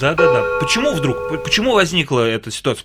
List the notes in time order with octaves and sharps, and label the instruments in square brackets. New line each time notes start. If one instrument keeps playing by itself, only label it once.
[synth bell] G#4 B4 A5 C#6 F6 D#7